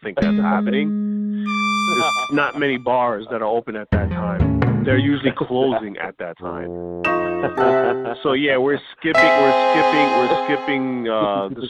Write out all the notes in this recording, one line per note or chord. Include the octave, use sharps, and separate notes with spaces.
G#3
D6
E2 G2
F3
D#2 A2 F3 C#4
A#2 D3 G#3 A#3
A2 C#4
F2
D#4 F4 C#6 E7
C3 G4 E5 F#5 A5
C4 G#4 E5 B6